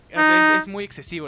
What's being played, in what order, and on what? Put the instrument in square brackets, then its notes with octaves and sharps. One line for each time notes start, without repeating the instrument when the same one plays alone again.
[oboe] D#4